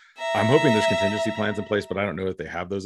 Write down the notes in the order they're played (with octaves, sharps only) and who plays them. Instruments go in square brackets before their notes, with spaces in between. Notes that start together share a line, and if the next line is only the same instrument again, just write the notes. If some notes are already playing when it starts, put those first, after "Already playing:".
[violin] E5 A#5